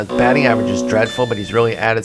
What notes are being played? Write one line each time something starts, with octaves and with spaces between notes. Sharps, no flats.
B1
D5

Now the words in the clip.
his batting average is dreadful, but he's really added